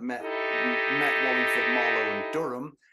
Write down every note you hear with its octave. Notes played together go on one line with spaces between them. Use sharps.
D#4 E4 G4 A4 D#5